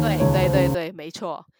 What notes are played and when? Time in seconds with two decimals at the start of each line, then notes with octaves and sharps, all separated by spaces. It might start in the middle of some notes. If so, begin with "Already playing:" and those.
Already playing: D#2
0.20 C#2 C#5
0.43 C5
0.54 C#3